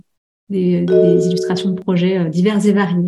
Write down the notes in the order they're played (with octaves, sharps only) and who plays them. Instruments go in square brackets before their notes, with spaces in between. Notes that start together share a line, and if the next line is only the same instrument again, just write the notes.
[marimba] F#4 A4 D#5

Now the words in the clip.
des, illustrations de projets euh, divers et variés.